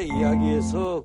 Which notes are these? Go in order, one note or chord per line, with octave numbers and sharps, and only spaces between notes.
F2 A3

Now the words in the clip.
이야기에서